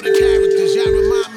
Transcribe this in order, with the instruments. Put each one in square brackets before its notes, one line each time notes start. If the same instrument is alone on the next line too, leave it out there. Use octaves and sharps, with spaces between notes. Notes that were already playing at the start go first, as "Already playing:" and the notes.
[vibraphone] G4 A4
G4 A4